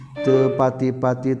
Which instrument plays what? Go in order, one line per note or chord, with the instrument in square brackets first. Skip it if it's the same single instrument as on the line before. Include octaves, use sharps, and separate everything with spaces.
[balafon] D4 [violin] D5
[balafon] G#4
F#4